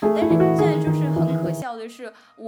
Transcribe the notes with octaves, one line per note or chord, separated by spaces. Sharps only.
A3 G#4
E4
E3
F#4
D#3 G#4
D#3
E3
E3